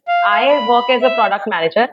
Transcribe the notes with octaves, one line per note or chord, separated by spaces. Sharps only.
F5
F5
B5
E5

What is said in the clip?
I work as a product manager.